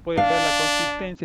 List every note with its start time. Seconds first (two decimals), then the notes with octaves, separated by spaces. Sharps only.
0.17 D4 F5